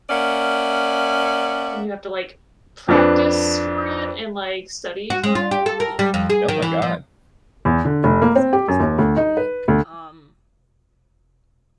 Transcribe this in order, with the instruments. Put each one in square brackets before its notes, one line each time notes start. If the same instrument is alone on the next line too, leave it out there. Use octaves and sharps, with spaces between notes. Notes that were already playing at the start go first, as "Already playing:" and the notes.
[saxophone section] A#3 C#4 D5 E5 F#5
[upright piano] F2 D4 B4
[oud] F#4
G#3
F4
G4
A4
A#4
G3
F2
G#4
D#3
E3
F3
[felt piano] E2
D3
F1
A#3
C4
G4
F#2
D#2
D2
D#4
B4
D2